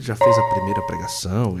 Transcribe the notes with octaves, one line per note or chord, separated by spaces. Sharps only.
C#5 A#5 C6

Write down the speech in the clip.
já fez a primeira pregação,